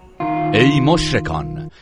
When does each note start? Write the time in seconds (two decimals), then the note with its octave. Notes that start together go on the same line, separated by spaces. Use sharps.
0.20 D#3 F4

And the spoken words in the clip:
ای مشرکان